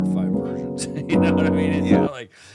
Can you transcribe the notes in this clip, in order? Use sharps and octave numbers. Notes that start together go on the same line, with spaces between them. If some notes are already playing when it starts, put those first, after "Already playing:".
Already playing: F#1 F#2 D#3 F#3
C#3 F#3 B3
F#1 F#2 F#3 B3 D#4
C#3 F#3 B3 D#4